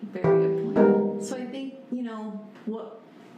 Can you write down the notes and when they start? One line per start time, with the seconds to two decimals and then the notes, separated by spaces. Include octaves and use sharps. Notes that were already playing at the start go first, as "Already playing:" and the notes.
0.24 E3 G4 B4
0.76 G3 G#3 B3 D#4 A#4